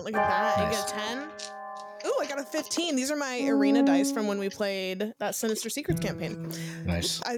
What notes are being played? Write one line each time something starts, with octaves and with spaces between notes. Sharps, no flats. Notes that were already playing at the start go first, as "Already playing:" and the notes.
G#3 D5 G5
C#4
E3